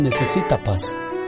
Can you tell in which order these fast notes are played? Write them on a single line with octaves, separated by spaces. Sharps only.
D5 A4 A5 G#4